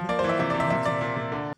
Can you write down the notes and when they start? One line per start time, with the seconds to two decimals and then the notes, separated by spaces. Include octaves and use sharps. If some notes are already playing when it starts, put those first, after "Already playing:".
Already playing: F3
0.09 A#3 D5
0.19 C5
0.24 E3
0.29 E5
0.39 C3 E5
0.50 C3 D5
0.60 E5
0.70 A#2 E5
0.86 A#2 D5
1.01 A#2
1.16 A#2
1.32 D3